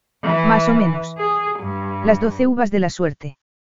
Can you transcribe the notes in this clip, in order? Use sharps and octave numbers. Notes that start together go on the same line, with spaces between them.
E3
G#4
G2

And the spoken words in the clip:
Más o menos. Las doce uvas de la suerte.